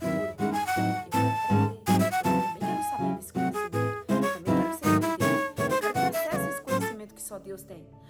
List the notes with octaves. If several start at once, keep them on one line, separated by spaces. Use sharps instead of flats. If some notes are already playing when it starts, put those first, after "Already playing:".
D#3 F#3 C4 E4 E5
D#3 G#3 C#4 E4 F#5
G#5
F#5
A2 F#3 C4 D#4
A2 E3 C4 A5
G#2 D#3 G#3 C#4
G#2 F#3 C4 D#4 G#5
E5
F#5
E2 C#3 F#3 C4 E4 A5
C3 F#3 A3 D#4 G#5
C#3 F#3 C#4 E4
C3 F#3 A3 C4 F#5
G#4
A2 E3 C4 G#4
C#3 G#3 C4 E4 C5
C#5
E2 C#3 F#3 C4 D#4 E4
G#2 D#3 F#3 A3 D#4
E4
C3 D#3 A3 C#4 E4 C#5
E2 C3 D#3 A3 C#5
C5
G#4
F#2 C#3 E3 A3 C4 F#5
E5
E2 C#3 F#3 A3 C#5 D#5
A2 F#3 C#4 C5
A4